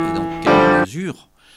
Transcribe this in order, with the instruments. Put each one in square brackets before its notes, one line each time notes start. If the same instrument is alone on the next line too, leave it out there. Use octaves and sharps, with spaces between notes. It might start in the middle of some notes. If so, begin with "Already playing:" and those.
Already playing: [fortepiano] E3
[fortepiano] D3 F3 [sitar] G3